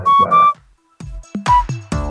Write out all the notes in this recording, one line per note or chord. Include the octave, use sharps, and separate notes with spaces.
C#6
D6
B5